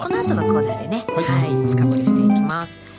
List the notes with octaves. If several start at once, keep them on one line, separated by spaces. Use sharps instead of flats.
F#4
G#2
A4
E5
B4
C3
G4
B2
C4
G#3
G5